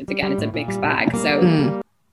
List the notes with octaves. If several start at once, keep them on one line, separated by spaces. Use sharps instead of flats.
G3
G3
A2
A#2
G3
A#2
A#2
G3 A#3
G3
G3
G3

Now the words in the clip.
It's again, it's a mixed bag. So, Mm.